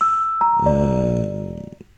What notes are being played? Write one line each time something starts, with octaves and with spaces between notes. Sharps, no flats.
E6
A#5
D5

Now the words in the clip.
嗯，